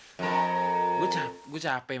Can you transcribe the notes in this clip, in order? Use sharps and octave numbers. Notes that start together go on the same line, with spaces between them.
F2 A#4